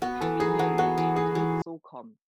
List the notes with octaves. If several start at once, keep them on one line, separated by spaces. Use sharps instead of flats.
B3 F#4
E3 A4
D#4 G#4
E3 F#4
B3 F#4
E3
D#4 G#4
E3